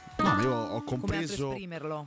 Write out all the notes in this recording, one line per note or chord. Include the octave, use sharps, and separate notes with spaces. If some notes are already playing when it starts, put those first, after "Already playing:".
D#4
D4